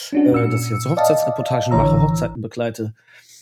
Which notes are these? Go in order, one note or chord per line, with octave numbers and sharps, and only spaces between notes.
C#4 D4 F#4
A#2 E6 C#7
D5 D#5 F5 A5
A1 D3 E3 C#5 A#5 E6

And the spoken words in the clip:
äh, dass ich also Hochzeitsreportagen mache, Hochzeiten begleite,